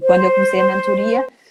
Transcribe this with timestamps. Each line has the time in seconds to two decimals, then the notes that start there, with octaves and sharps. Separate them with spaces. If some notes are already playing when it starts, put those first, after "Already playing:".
0.02 C5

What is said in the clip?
quando eu comecei a mentoria,